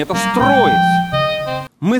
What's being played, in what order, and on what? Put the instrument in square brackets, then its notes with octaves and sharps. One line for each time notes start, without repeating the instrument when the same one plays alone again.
[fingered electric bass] F#3 G3 C#4 [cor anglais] A#3
[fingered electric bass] A#2 G3 G#3 [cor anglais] G5
[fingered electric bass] F3
[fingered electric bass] C#3 [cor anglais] D#5
[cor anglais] C4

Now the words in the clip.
это «строить». Мы